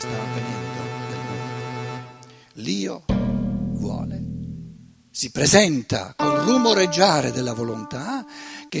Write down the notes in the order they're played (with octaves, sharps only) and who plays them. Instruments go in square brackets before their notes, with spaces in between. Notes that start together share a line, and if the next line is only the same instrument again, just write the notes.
[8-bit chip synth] B2 A4
[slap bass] E1 G3 A#3
[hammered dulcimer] D4 D6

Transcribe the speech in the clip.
sta avvenendo nel mondo. L'io vuole, si presenta col rumoreggiare della volontà che